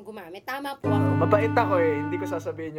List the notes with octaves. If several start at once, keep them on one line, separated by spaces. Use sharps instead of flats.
G#2 D#3 C4 D4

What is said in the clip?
gumamit. Tama po ako. mabait ako eh. Hindi ko sasabihin